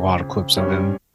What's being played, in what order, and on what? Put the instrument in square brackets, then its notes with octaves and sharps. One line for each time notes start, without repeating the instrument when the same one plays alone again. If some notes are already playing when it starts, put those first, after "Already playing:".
Already playing: [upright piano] F2 C#3
G2 G3 C#4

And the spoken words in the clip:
lot of clips of him.